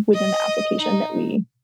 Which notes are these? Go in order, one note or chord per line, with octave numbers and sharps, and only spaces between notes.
D#5
D#4